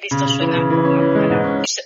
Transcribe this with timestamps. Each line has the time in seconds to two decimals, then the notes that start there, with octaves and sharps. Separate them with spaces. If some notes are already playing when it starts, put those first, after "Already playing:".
0.11 C#3
0.26 C#3
0.41 E3
0.55 C#3
0.70 E3
0.85 C#4
1.00 E3
1.15 G#3
1.30 G#2
1.44 C#4